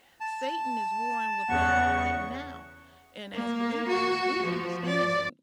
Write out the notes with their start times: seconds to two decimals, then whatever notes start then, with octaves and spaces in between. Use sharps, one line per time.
0.20 A5
1.50 E2 C#3 F#5 C#6
3.33 A#3
3.88 F#4
4.43 F3
4.86 D5